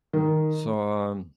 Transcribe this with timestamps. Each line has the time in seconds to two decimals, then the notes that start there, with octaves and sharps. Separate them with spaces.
0.13 D#3